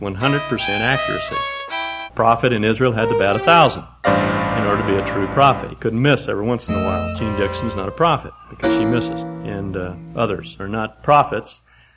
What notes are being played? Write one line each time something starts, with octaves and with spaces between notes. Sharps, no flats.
E4 D#5
G5 G#5
D#5 E5
C#5 C#6
E4 G5
A#4
G4
A1 G2 C5 D5 F5 A#6
F2 A3 D#5 E6
G3 C5
E3 A#3 C#4 F5 F#5